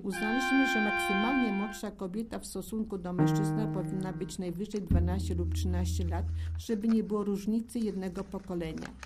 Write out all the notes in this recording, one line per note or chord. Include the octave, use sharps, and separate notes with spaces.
F4 G5
D#3
E2 D#4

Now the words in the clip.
Uznaliśmy, że maksymalnie młodsza kobieta w stosunku do mężczyzna powinna być najwyżej 12 lub 13 lat, żeby nie było różnicy jednego pokolenia.